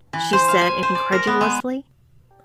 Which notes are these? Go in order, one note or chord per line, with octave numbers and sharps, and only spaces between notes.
E3
C5
F5
G#5
C5
D5
A#4
B3
G#3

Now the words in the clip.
She said incredulously.